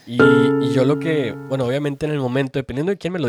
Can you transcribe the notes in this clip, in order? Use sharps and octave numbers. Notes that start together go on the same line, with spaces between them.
C#3 A4 F6